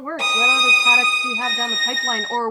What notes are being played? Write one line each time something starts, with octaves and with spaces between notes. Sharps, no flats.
D#6
A#6